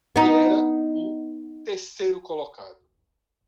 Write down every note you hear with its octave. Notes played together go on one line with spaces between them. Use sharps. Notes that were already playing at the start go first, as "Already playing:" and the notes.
B3 D#4